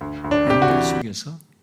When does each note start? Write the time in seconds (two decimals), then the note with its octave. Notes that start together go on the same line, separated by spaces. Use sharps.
0.01 D2
0.24 D2
0.31 D4
0.47 C3 G4
0.62 F#4
0.70 E3